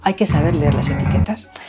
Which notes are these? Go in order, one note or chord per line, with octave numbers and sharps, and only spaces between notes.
F1 D2 A#2 D3
G1 C2 F#2
F#1 C#3
F2 G#2 E3 F#3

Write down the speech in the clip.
Hay que saber leer las etiquetas.